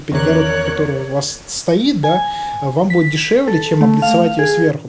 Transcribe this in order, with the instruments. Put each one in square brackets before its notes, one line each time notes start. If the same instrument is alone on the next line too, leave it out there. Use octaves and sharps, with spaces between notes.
[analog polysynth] E2 F#6 [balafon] D#3 F3 C#4 [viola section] A#4 D5 [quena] C#5
[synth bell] G#5
B6
A4
A3
F5
G#4